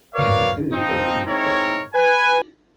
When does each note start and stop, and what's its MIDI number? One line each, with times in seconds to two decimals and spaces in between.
0.15 0.51 66
0.15 0.51 70
0.15 0.51 71
0.15 0.51 73
0.15 0.51 74
0.15 0.51 77
0.73 1.21 53
0.73 1.21 60
0.73 1.21 63
1.26 1.81 56
1.26 1.81 60
1.26 1.81 63
1.26 1.81 64
1.26 1.81 70
1.26 1.81 73
1.94 2.39 71
1.94 2.39 80